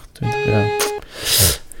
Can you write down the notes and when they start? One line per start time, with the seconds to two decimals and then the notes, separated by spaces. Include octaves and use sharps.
0.23 G#4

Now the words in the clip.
0,28, ja.